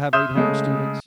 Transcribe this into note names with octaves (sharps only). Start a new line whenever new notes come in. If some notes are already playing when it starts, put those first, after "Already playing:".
E5 C6 D#6 F6 G6 E7
C#3 G#3 A3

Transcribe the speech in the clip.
have eight hundred students.